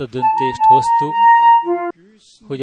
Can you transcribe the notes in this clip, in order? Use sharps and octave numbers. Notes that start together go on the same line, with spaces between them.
A5
A#5
A5
A#5
A#5
F4